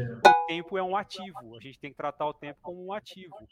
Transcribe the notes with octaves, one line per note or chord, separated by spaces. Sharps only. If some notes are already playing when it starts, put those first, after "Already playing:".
B4 F#5 G#5